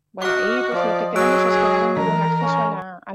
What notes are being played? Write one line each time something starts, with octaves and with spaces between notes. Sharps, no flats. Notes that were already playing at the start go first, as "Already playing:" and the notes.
F#4 D#5 D6 F6
F3 D5
F#3 G#4 E6 F#6 D7
G#4
E3 A#4
C#4